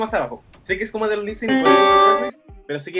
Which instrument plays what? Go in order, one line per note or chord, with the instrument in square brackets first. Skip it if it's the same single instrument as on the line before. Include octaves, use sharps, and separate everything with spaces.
[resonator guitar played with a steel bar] C4
[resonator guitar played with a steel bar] C#4 D4 [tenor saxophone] G4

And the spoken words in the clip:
más abajo. Sé que es como de los lip sync icónicos de Drag Race, pero sé que